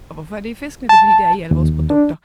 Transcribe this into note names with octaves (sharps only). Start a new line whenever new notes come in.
A5
D#2
D4